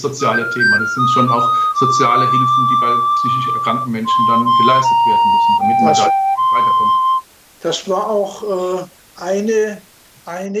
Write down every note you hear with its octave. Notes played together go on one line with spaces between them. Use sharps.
D#6
G6
F6
G6
F6
D#6
D6
D#6
D6
C6
C6
A#5
G5
C6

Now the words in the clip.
soziale Thema. Das sind schon auch soziale Hilfen, die bei psychisch erkrankten Menschen dann geleistet werden müssen, damit man das, da weiterkommt. Das war auch äh, eine, eine